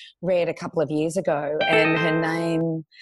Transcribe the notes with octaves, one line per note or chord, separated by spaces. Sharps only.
G5
A4
D#5
C5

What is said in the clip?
read a couple of years ago and her name